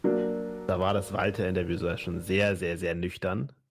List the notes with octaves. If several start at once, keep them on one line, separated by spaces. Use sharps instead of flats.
F#3 A#3 D4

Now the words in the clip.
da war das Walter-Interview schon sehr, sehr, sehr nüchtern.